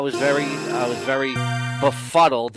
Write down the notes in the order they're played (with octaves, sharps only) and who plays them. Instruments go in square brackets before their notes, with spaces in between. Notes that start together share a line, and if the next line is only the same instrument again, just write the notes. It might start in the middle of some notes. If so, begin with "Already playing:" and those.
[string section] C3 D#3 A3 [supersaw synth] F4 D#7 E7
[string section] A#5 D6 G6
[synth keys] B2 [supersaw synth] F5